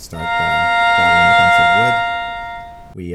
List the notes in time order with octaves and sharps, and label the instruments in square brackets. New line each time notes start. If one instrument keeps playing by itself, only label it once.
[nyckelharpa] F5 A#5